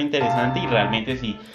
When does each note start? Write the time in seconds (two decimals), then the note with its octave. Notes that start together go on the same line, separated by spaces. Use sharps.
0.20 C3 F5 A5
0.43 C3
0.64 C3